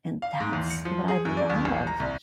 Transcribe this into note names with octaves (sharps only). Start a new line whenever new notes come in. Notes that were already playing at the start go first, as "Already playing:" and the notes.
F5
G#2
E2
C#7
F3
G#4
F#2
D5
D#2
A1
A#5
C2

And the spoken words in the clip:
And that's what I love